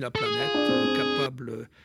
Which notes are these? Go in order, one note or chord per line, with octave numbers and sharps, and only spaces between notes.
A4
G#4
F4
D4
C4
C4